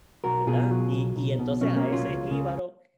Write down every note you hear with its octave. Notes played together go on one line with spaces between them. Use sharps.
B1 F#4 A#4
B2 F4 G#4
F#3
B1
B1
B2
F#3 C#4 F4
A#3 C#4
B1
C#4 F4
C#2
C#3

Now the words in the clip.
¿verdad? Y, y, entonces a ese jíbaro,